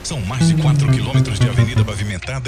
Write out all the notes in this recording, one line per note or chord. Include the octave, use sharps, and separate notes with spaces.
E3
D#3
D3
C#3
C3
C3
B2
A#2
A2